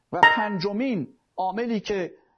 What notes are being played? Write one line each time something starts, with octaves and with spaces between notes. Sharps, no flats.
A#5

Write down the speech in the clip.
و پنجمین عاملی که